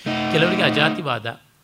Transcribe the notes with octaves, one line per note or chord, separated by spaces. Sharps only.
A3 D#4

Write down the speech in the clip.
ಕೆಲವರಿಗೆ ಅಜಾತಿವಾದ,